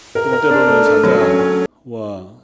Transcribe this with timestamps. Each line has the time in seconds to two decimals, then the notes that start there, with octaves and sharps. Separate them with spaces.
0.15 A#4
0.33 A#4
0.51 D4
0.68 A3
0.86 A3
1.04 F#3
1.21 C#4
1.39 C#4